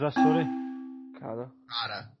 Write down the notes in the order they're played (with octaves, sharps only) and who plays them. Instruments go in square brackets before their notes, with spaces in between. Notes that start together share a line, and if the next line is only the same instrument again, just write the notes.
[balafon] C4 E4 G5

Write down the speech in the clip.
this, sorry? Okada. Okada.